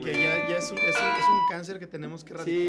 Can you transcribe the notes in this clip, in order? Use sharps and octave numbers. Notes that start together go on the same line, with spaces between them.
D4
D5
A#3 E4 F#6
B5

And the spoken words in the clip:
que ya, ya es, un, es, un, es un cáncer que tenemos que erradicar.